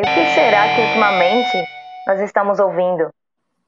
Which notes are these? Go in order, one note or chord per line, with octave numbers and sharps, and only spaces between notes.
F#5 A5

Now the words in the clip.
E o que será que ultimamente nós estamos ouvindo?